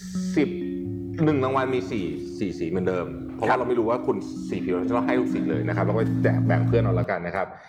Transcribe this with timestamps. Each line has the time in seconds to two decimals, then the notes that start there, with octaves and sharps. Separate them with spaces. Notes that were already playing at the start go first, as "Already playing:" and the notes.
Already playing: F#3
0.15 F#3
0.38 F4
0.61 C#4
0.85 G#2
1.08 G#2
1.32 G#2
1.56 C#4
1.79 C#4
2.02 F4
2.26 F4
2.49 F4
2.73 C3
2.96 C4
3.20 D#4
3.43 D#4
3.66 D#4
3.90 C4
4.13 D#4
4.36 F#3
4.60 C4
4.83 C4
5.07 D#4
5.30 F#3
5.53 A#2
5.77 F3
6.01 C4
6.23 A#2
6.48 A#2
6.70 C2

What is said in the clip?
สิบหนึ่งรางวัลมีสี่สี่สีเหมือนเดิม เพราะว่าเราไม่รู้ว่าคุณสีผิวเราจะต้องให้ทุกสีเลยนะครับแล้วก็แจกแบ่งเพื่อนเอาละกันนะครับ